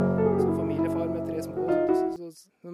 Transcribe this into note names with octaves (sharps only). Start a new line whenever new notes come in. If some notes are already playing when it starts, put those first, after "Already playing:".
Already playing: F#1 F#2 C#3 F#3 A#3
A4
G#4
G4
F#4 G#4
E4
E4
F#4
D#4 F4
E4 F#4